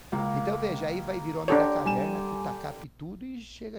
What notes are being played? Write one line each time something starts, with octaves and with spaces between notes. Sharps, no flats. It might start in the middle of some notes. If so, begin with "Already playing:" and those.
C#2 A#3
D3 D4 G4 A4 C#5 A#5
G3 G#5 E7